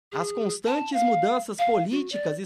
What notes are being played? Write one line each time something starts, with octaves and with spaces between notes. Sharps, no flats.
G#4
A5
F5
F5
F#4
D5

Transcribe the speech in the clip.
as constantes mudanças políticas e